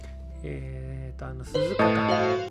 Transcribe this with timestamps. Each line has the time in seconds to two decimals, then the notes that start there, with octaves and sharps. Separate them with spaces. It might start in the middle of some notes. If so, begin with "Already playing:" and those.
1.54 B4 C5
1.79 A2 D#5 A5 D#6
2.08 F#4 C5 F5